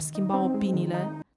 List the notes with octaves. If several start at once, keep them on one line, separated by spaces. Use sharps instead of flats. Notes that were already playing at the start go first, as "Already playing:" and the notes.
Already playing: D#3
D#4
C4
G#3
D#3
D#4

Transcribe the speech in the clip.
schimba opiniile